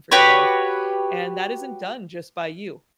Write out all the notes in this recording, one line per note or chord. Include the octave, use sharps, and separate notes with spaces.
F#4 G4 B4 C#5